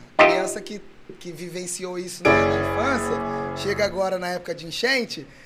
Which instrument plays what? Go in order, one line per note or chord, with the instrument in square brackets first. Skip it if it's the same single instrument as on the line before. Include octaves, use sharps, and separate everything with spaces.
[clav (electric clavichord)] D#4 F4 G4 D#5 E5
[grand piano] F#1 C#4 E4 G#4 D5 D7